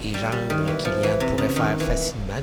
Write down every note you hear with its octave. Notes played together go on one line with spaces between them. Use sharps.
G3
G3
D#3
E3
F3
E3
C3
C#3
D#3
E3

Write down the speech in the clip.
et gendre, Kylian, pourrait faire facilement.